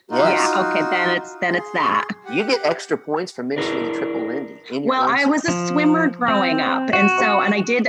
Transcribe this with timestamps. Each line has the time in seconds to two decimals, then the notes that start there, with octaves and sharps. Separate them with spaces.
0.11 D#4 F4 F#4
1.50 G#4 C6
2.25 G4 F#5
3.56 D4 E4 G#4 A#4 B4 D5
5.48 F3
6.28 C4
6.93 F#4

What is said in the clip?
Yes. Yeah. Okay. Then it's then it's that. You get extra points for mentioning the Triple Lindy. Well, I was a swimmer growing up, and so oh. and I did.